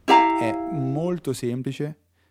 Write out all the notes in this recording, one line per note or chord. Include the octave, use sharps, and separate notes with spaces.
E4 G4 F5 A#5